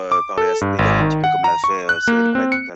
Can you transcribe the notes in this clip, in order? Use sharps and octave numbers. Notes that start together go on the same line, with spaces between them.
D6
A4
G2
G#1
D#3
F#5
A#5
C#6
F#6
A#3
C4
C#7